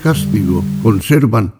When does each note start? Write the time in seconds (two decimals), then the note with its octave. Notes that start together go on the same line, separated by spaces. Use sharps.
0.11 F2 D3 G3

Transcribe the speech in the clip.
castigo conservan